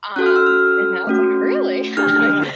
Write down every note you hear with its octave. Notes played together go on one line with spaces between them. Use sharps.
C#4 F#4 A4 F#6
F6
E6
F6
A3 C#4 F#4
D4 G4 F6